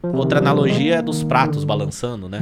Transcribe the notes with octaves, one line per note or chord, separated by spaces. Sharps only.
F3
C3
D#3
F3
G3
G#3
A#3
D#3
D#3
D3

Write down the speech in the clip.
Outra analogia é dos pratos balançando, né?